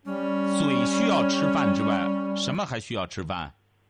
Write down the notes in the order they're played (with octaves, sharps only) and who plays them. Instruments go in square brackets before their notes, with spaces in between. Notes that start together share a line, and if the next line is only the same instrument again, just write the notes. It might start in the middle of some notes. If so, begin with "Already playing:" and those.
[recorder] G3 [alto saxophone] C#4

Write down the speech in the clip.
嘴需要吃饭之外，什么还需要吃饭？